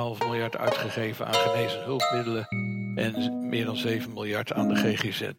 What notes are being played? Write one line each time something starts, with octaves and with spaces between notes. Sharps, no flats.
A#4
C#5 D#5
A#4 C#5 F5 B5 E6 F7
D#5 F5 D#6 E6
A#2 G3 C#7
B3 D#5
G#3 C4 C#4 D#4 D#5 F5